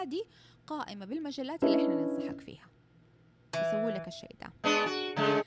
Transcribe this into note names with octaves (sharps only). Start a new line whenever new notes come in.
C#4 D4 E4 B4 D#5 E5
E3
G#3 B3 D4
F#4
C#3 G#3 A3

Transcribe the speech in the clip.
هذه قائمة بالمجلات اللي إحنا ننصحك فيها. يسووا لك الشيء ده.